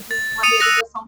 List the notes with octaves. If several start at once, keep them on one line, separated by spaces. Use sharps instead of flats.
A6
D#6 C#7 D#7 F7
E6 F#6 A#6